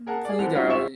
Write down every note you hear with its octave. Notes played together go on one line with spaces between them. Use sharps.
G#4 A#4 F#5 A5
G#4 D5
E2 C4 A4 F#5 F7
G3 C#4 D#4 F4 F#4
G#1 C4 F4 E5 C#6 E7